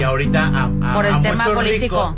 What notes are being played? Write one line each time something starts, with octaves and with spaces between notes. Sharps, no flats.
D3 G3 B3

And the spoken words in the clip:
Y ahorita a, a- Por el a tema político.